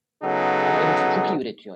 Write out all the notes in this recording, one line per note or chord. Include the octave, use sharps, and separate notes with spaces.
C#3 F#3 B3 D#4 G#4 A4